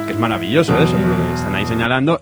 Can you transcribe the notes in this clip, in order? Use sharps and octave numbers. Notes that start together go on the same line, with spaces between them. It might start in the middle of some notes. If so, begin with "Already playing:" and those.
Already playing: G#2 E4
E2 B2 F#3